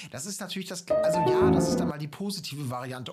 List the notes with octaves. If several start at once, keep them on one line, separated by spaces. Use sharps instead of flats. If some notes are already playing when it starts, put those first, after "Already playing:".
D#5
A5
F#4
A1
F3
B3